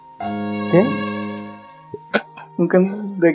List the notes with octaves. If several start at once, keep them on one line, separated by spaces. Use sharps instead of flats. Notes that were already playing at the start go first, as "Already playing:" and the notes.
G#2 C#5 F5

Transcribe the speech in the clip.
¿Qué? De